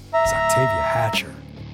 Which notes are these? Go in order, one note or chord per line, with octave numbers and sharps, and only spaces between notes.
E5 A#5